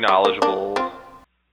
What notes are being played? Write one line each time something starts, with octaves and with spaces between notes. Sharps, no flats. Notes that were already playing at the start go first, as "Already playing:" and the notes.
G3
A#3
A#3 D4
C4 F4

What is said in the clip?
knowledgeable.